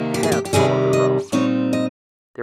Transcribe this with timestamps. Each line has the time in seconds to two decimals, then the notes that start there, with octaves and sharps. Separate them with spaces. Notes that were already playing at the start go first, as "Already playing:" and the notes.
Already playing: C3 D#3 A#3 D#4
0.14 G4
0.23 G#4
0.32 G4
0.45 G4
0.53 C3 D#3 G3 G#4
0.93 D#5
1.32 A#2 G3 C4 D#4 C#5
1.73 D#5